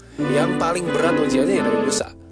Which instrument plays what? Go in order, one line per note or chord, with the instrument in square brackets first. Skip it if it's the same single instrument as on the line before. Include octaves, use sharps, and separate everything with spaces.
[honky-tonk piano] D3 D4 [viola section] B3 F4 B4 D5
[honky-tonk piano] B3 [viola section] C4 G#4 B4
[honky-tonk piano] E4
D4
C4
[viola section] G#3 D4 A4 [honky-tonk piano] B3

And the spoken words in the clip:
yang paling berat ujiannya ya Nabi Musa